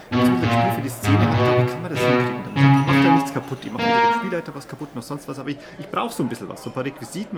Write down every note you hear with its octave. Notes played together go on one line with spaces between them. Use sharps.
B2
A#2
G#2
A#2
B2
B2
C#3
C#3
A#3